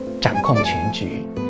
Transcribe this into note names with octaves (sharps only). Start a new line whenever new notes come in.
B5
G#5
C#6
D5
G#5